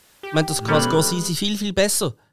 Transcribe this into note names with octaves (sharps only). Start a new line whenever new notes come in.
G4
C3 E3 G3 G#3 C#4 A4 B4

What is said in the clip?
Ich meine, das kann Scorsese viel, viel besser.